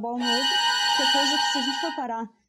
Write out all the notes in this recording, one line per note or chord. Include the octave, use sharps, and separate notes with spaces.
G#5 A#5 B5 F#6 G6